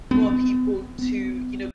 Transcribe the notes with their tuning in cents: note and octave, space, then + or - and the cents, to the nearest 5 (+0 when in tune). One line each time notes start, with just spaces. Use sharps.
B3 +40
B3 +35